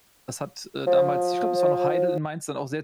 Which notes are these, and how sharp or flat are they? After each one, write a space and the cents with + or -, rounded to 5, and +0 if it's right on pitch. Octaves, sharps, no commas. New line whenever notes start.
F3 +30